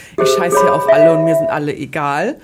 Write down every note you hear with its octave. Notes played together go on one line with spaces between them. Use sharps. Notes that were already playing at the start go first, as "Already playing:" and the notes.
G4 G#4 C5
G#4 C#5 B5
E5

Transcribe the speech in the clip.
ich scheiß hier auf alle und mir sind alle egal.